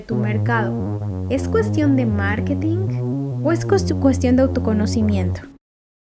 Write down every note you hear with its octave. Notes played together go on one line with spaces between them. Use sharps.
B2
A#2
G#2
A#2
F#2
G#2
G#2
F#2
F2
G#2
G#2
A#2
F#2
F#2
G#2
B2
C#3
B2
A#2
G#2
F2
F#2
F2
F2
F#2
F#2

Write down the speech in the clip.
tu mercado, ¿es cuestión de marketing o es cuestión de autoconocimiento?